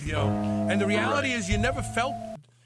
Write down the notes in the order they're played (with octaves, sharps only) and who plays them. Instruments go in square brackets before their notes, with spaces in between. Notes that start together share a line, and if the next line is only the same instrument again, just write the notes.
[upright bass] G2
[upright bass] G#2 [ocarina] E5
[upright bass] A2 [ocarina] F5
[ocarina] F#5
F5
E5